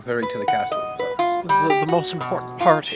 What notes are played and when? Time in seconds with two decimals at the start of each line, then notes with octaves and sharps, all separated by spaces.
0.22 B4
0.48 F#5
0.72 D#5
0.99 B4
1.19 F4
1.49 G3
1.70 G4
1.89 F#4
2.21 B2
2.61 F4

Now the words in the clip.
hurry to the castle though. The, the most important part